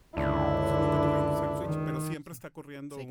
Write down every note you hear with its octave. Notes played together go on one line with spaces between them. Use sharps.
C#2 F#2 D3 D4 E4
D#3